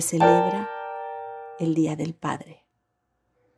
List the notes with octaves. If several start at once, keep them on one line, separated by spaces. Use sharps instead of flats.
A#4 D5 G5 A5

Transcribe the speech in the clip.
celebra el Día del Padre.